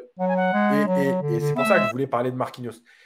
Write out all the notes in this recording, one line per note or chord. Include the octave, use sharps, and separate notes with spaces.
F#3 F#5
G#5
F#5
G#3
F#3
F#3
D3
D3
B3 E5
A3
G#3